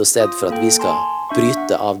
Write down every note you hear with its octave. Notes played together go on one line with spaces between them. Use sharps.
F4 D#6
A#3 A4 G5
G#5 A5 C6
D4 E5 C#6
F#5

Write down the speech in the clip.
og sted for at vi skal bryte av